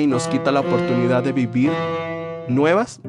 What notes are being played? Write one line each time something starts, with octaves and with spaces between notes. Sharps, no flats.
E3
F3
E3